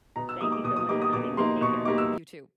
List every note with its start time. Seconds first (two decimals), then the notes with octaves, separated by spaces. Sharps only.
0.16 B2 A#5
0.29 E6
0.40 G3 A#3 D#4 D#6
0.52 D6
0.64 B2 D#6
0.77 D#6
0.88 G3 A#3 D#4 D6
1.02 D#6
1.13 B2 D6
1.37 G3 A#3 D#4 C6
1.61 B2 C#6
1.85 G3 A#3 D#4 D6
1.98 E6